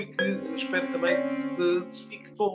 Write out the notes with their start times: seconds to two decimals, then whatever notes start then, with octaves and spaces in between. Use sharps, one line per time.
0.19 C4 C#4 B4 C5
1.07 C#5 D5